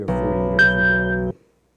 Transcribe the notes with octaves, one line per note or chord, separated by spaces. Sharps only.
B1
G6